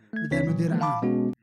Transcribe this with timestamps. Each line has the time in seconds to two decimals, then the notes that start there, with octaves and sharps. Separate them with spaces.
0.13 A3 G#6
0.31 C#2 C#3 C4 D4 C#5 B6
0.47 A#2 E3 F#3
0.69 E3 F3 G#3 A#3
0.81 F5 A5 B5 D6
1.02 B2 G#3 B3 C#4 F#4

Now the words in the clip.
بدل مدير عام.